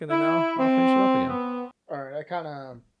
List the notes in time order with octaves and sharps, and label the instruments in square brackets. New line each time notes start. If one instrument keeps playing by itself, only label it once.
[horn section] E4
C4
B3